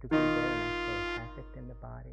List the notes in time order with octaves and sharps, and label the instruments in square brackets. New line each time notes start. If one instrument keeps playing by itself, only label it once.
[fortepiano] D#3 D#4 [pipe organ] F4